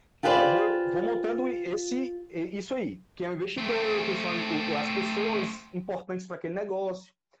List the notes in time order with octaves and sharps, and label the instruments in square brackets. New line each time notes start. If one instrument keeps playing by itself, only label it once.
[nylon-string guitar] F4 G4 G#4 B4 C5 D5
[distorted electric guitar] A3 C4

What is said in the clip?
Aí eu vou, vou montando esse, isso aí. Quem é o investidor, quem são as, as pessoas importantes para aquele negócio.